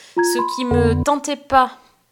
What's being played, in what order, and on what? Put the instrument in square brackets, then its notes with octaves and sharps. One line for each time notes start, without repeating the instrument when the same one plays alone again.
[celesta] F4 A#5 G#6
B5 C6
[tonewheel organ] F2 D3 B3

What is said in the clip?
ce qui me tentait pas